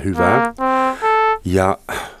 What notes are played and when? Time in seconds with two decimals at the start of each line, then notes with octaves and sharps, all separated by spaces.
0.16 A#3
0.60 C4
1.03 A4